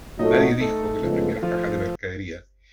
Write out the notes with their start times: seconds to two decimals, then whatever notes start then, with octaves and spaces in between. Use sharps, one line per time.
0.19 A#2 F#3 A3 D#4 D#5
0.60 A3 A4
1.01 C#2 C#3 F3 G#3 B3
1.42 F3 F4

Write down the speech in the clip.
nadie dijo que las primeras cajas de mercadería